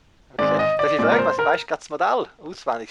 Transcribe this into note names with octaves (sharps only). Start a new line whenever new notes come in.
G#2 D#3 G#3 C4 D5
D#5
D5
A#2 G#3 C4 D5
A#4
C5
A#4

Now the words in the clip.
Okay. Darf ich fragen, was, weißt du gerade das Modell auswendig?